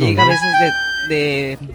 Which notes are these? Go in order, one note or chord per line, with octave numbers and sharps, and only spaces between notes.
B5
G#5
G#5
G5
G6